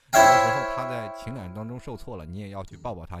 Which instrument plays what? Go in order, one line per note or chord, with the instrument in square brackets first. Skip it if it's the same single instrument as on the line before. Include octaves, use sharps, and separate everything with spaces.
[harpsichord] E4 C5 C#5 E5 F5 G5